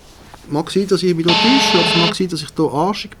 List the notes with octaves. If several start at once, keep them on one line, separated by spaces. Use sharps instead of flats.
G#3 A4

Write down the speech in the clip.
Mag sein, dass ich mich hier täusche, oder es mag sein, dass ich hier arschig